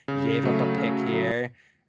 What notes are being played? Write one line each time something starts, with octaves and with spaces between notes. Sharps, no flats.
C#3
F#3 A3
C#3
F#3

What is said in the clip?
You gave up a pick here